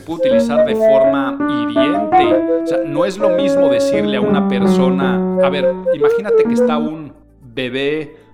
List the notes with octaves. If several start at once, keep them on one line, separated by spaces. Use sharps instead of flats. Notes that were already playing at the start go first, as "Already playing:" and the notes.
C5
A#3 C#5
D#5
A3
E5
C#4
D4
D4 E5
D#4 F5
F4 F#5
D#4
E4 C5
B4
B4
C5
C5
D#4 C#5
C5
C#4 C#5
C#4
C#4
G#3
G#3
G3
G3
F#3
F#3
C#5
C5
C5
A4
A#4
A#4
A4
A#3
B4